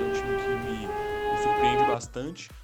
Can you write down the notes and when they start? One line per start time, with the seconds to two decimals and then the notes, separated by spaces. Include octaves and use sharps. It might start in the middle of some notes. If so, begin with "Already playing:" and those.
Already playing: G4
0.86 G#4